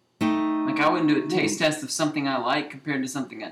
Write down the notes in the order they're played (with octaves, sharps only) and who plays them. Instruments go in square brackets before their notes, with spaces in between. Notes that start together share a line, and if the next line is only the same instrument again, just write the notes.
[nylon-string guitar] A3 D#4 G5